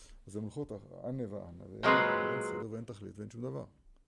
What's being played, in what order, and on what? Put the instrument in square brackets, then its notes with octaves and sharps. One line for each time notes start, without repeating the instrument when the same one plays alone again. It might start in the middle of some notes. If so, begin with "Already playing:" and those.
[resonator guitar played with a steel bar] A#2 F#3 G#3 C4 B4